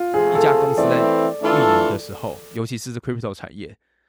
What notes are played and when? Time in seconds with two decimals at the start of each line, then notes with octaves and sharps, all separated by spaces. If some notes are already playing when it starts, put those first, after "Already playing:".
Already playing: F4
0.13 C3 F3 A3 G#4
0.35 A4
0.77 E3 A3 C4 D5
1.41 E3 A3 D4 F4 A4